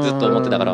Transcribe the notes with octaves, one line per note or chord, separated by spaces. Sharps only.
A#4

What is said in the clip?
と思ってたから。